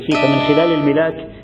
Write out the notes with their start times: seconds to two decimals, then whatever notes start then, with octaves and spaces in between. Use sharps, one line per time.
0.11 D4 D#5 E5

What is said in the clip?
فيه فمن خلال الملاك